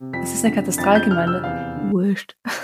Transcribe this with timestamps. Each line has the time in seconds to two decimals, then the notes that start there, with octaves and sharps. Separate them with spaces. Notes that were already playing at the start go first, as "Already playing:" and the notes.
Already playing: C3
0.13 F2 B6
0.46 D3 B6
0.78 F2 A6
0.95 G6
1.11 C3 F6
1.27 E6
1.43 E2 F5
1.76 D3